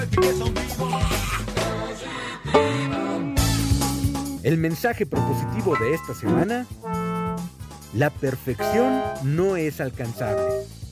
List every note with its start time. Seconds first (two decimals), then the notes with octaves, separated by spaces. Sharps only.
0.17 F#4
2.54 C#4 A4 D5
5.13 F2 A#2 A5
5.71 C6 E6 B6
6.25 G#2 E3 F#3 B3 F4
6.84 F3 A3 A4
8.59 G#3 F4 G#4 C5 E5 G5
10.18 G4 D#5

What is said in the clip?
e perché son vivo. El mensaje propositivo de esta semana, la perfección no es alcanzable,